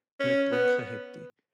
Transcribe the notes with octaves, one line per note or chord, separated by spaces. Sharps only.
C#4
B3